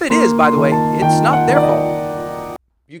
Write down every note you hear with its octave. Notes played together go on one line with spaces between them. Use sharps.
A#3 C6
C6
D#3
A5
D#3 G5
F#5
D#3
D5
D#5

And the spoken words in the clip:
it is, by the way, it's not their fault. You